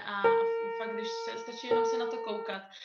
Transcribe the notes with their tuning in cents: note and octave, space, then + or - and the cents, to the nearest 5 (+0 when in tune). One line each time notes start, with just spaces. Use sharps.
A#4 -30
A#4 -45